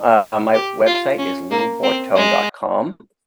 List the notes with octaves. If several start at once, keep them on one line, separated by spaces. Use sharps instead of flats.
G4
F4
C#4
A#3
C4
G#3